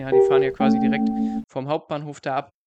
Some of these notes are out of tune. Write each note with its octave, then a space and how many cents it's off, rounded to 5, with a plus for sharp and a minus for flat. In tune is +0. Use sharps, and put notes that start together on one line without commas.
G4 +0 A#4 +25
A3 +15 C#4 +0 G5 -20